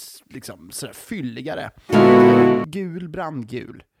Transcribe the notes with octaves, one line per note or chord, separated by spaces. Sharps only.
A#2 D3 G#3 B3 E4 F#4 F5